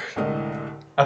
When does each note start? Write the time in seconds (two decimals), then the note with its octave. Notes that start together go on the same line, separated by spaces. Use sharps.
0.16 C2 A2 D3 G#3 A#4 D#5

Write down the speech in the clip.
A